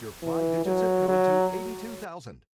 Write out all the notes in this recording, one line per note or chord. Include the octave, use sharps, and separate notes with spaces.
E3
F#3
F#3